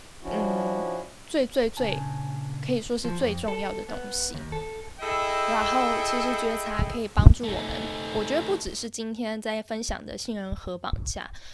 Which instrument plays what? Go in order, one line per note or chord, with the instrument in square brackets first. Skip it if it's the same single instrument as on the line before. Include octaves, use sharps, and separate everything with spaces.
[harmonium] F3 C#4 D4 E4 F#4
[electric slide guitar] A#2 C#3 C#4 D4 G#5 A5
[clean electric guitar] F3
F2
A4
B3
D#2
A4
[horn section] E4 G#4 A4 D#5 G5
[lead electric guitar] A3 D#4